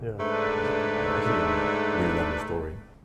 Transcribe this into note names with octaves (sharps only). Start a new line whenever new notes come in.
G#2 A3 D4 B4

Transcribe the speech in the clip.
Yeah. That's- definitely. I actually Yeah. um, really love your story